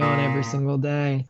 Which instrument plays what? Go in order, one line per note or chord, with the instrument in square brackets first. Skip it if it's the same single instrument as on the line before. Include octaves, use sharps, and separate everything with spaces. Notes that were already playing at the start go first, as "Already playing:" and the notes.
Already playing: [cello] A#2 [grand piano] D#6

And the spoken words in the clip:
on every single day.